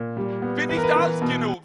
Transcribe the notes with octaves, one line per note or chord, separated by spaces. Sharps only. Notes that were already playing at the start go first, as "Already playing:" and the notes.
Already playing: A#2
G3
B3
E3 B4
A#4
B4
E3
B2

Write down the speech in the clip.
Ich bin nicht alt genug.